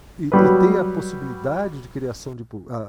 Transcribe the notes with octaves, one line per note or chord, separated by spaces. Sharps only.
F#3 G3 B4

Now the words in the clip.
e, e, tem a possibilidade de criação de